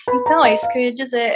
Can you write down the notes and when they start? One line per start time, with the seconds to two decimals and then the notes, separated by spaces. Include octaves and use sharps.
0.08 B4 B5
0.26 A#5
0.44 D#5 A#5
0.63 F5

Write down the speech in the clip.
Então, é isso que eu ia dizer.